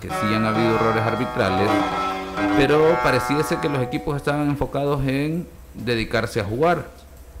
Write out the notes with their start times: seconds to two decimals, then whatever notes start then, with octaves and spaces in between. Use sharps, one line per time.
0.09 D#3 F#3
0.54 B2 D#3
1.46 B2
1.57 A2
1.68 G2
1.79 F#2
1.92 F#2
2.37 G2
2.48 G2
2.70 B2
2.82 B2